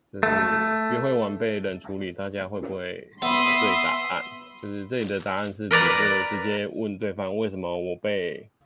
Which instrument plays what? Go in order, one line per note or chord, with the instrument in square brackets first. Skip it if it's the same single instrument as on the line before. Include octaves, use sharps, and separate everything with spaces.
[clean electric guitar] A3
[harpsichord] B3 [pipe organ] E5 [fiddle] B5 D#6 [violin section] C6
[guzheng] A#4 B4 D5 A#5